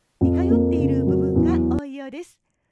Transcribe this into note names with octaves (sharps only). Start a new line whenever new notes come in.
F2
A#3
C#3
F#3
E2